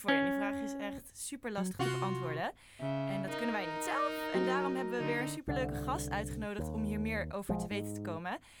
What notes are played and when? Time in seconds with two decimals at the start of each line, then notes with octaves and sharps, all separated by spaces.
0.08 C#4
1.58 F#3
1.79 C3 F4 F#4
2.80 C#3 E5
3.29 D#4 A#4
4.34 F#3
4.99 D3 D#4
5.47 C2 D3
6.59 D#2
7.49 B1 F3 G#3
7.71 G#2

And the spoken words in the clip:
voor je? En die vraag is echt super lastig te beantwoorden. En dat kunnen wij niet zelf. En daarom hebben we weer een superleuke gast uitgenodigd om hier meer over te weten te komen.